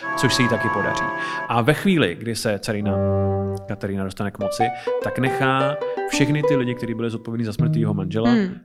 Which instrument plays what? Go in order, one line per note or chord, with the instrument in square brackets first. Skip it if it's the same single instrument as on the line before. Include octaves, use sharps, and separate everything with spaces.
[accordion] D2 C3 F3 E4 C#5
[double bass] G2 G3
[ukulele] D5
F#5
B4
C5
G4
D5
B4
G4
D4
B4
[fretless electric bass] D#3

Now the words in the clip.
což se jí taky podaří. A ve chvíli, kdy se carina Katerína dostane k moci, tak nechá všechny ty lidi, kteří byli zodpovědní za smrt jeho manžela, Hmm.